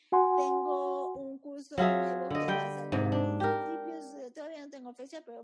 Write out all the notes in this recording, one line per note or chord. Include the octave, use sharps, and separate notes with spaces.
F#4 F#5 G#5 C6
F#3 F4 G#4 E5
D3 D#5
G3 G5
G#2 C3
D4
G4 A#4